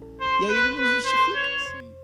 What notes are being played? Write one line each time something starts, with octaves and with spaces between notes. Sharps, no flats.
C5
B4
B4
C5
C#5